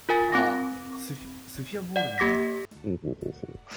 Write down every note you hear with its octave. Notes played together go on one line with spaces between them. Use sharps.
F4 A#4 G#5 A6
C4 D6 A#6
D5 F#5
A#3 G4 D6 A#6 B6